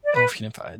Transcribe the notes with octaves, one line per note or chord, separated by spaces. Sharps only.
D5
B4